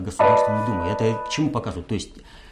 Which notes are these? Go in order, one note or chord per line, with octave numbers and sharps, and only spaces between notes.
B4 D5 D#5 A5 B5